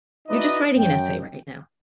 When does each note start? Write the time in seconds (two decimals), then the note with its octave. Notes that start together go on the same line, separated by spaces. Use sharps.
0.28 D#4 E4 F#4 B4 D5 D#5
0.78 F#2 G5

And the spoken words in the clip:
You're just writing an essay right now.